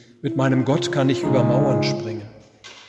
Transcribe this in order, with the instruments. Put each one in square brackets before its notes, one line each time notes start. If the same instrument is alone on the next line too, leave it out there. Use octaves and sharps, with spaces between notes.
[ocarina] E4
F4
[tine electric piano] C#3 D#4 [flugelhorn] G#3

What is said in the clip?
Mit meinem Gott kann ich über Mauern springen